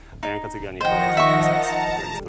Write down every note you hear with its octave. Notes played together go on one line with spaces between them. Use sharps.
D#4
D#3 F3 C5 D#5 F#5 G5 A#6
E5 C#6
A5 A#5